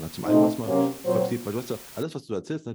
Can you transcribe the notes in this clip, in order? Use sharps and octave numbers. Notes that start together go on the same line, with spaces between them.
A#2 A3 C4 D#4
C3 F#3 A#3 C#4
A#2 F#3 C4 C5